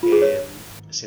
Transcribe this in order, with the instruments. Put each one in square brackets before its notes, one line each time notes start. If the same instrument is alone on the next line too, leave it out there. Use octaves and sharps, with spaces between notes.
[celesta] F4
G#4
C#5